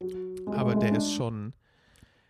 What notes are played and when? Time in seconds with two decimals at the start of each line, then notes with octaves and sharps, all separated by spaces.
0.01 F#3
0.47 G#3
0.54 A3
0.60 G#3
0.68 A3
0.74 G#3
0.91 D4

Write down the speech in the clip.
Aber der ist schon,